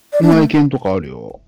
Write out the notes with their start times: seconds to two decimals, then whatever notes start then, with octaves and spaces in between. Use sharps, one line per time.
0.13 D5
0.22 D4
0.32 A3